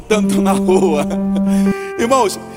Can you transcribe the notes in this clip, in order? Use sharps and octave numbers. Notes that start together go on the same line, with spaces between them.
G3
G3
G3
G3
G3